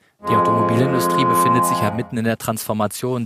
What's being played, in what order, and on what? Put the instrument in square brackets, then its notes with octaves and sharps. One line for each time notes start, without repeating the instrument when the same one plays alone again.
[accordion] F2 G#3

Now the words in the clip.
Die Automobilindustrie befindet sich ja mitten in der Transformation.